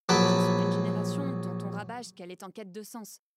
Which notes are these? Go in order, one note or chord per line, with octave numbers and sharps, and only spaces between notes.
A#1 F#3 B4 A5 B5 D6